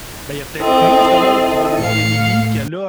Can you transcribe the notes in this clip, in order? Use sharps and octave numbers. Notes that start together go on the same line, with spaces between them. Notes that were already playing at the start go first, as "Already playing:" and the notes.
C4 E4 A4 D#5
A2 F5 C#7